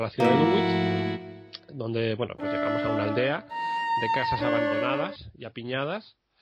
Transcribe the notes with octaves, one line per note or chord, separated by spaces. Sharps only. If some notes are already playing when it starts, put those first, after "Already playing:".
G#2 F3 A3 A#3 E4 F#4 E5
D4 E5
A#5
D4 C#5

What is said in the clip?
la ciudad de Dunwich, donde, bueno, pues llegamos a una aldea, de casas abandonadas y apiñadas